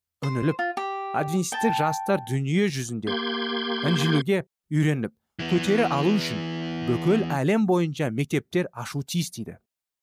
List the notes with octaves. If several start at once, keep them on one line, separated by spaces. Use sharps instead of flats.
C5
F4
G4
G5 A5
A#3 G4 C6 G6 G#6
E3 B3